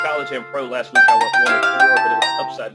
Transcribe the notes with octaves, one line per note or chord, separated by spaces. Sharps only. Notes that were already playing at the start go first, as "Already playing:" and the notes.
Already playing: A#3 F4 A4 F5
G5
A5
A#5
G5
A3 C4 E4 G4 F5
F5
G5
A5
A#5